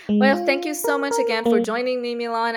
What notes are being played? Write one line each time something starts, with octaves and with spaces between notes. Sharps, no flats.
G#3
F4
A#4
A#4
A#3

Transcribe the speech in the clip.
Well thank you so much again for joining me milan.